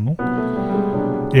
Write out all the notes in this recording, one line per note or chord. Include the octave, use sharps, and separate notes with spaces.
C2 B2 F#3 B3
A3
G3
G3
G#3
C2 B2 F#3 D4